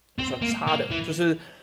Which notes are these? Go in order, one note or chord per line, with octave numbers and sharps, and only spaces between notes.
C4
A#3
A#3
E3